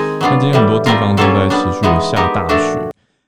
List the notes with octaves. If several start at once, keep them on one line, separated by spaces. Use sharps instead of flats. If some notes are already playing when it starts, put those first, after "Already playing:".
Already playing: D#3 G#3 C4 D#4 G#4
F#3 B3 D4 F4
A2 E3 G3
A#2 G3 C4 F4 A#4
F#3 A#3 C#4 F4 A4
G3 B3 D4
E3 G#3 B3 D#4
G#3 B3 D#4 G4 A#4
A#2 F3 A3 D4 F#4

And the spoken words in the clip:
那今天很多地方都在持续的下大雪，